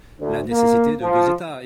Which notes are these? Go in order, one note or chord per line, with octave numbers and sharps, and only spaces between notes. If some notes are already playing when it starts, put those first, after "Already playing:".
D2
A#3
F3